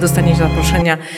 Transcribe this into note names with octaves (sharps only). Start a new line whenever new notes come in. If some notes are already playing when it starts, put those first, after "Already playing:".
Already playing: C#2 C#3 E3
G#5 C6